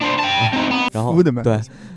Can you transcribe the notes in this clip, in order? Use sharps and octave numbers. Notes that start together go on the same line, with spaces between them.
D4 C5
G5 A5
C4 D#4
B3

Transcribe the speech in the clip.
啊，然后对